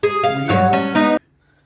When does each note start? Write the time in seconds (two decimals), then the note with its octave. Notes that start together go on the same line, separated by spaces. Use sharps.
0.03 G#4
0.24 F5
0.49 G2 F#3 C#5
0.73 C#4
0.95 B3 D#4